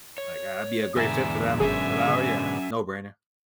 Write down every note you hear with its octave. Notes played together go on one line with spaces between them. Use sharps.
C#5
E2 G#2 B2 D3 E5 G#5 A#5 E6
G1 F#3 C#4 G#4 E5 G#5
C#3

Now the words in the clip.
like I'd be a great fit for them for Lowry. Yeah, no brainer.